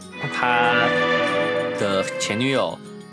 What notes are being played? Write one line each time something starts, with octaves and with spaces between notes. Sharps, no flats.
E3 B3 D4 B4
D5
C5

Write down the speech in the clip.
他的前女友